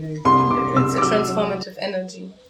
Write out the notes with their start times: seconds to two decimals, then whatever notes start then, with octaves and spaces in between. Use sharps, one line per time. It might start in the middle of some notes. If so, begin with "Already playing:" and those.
0.25 C2 C6
0.50 C2 D6
0.76 C2 E6
0.98 D6
1.02 F#3 E6
1.29 F#3